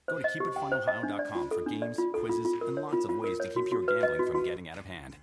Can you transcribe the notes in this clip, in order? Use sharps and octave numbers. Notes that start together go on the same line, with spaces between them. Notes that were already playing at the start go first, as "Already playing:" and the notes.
C5
D#5
G4
G5
C5
D#5
D4
D5
F4
A4
D4
D5
F4
A4
F4
F4
A#4
C#5
F4
F4
A#4
C#5
F#4
F#4
B4
D#5
F#4
F#4